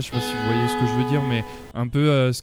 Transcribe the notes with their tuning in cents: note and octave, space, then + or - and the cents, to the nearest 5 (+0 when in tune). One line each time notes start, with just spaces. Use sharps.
B3 +10 G#4 +35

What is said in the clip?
Je sais pas si vous voyez ce que je veux dire, mais un peu ce